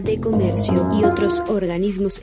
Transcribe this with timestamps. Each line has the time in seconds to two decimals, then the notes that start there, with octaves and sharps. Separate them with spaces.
0.04 F1
0.33 G#1
0.68 F#2
1.03 F4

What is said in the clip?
de Comercio y otros organismos